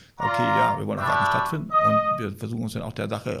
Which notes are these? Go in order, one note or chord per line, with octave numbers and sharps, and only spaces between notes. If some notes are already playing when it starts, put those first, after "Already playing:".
F4 D5 A#5
D4 F#4 G4 B4 E5
D#5